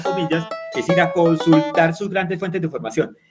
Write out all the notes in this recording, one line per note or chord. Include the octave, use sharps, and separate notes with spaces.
C#4
A3
E5
A3
C#5
D#5
B4
D4
D4